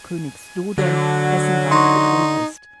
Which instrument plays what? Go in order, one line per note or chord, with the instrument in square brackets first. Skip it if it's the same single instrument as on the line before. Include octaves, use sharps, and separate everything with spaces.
[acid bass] D3 [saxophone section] F#3
[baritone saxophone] D#4 [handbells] C6 C#6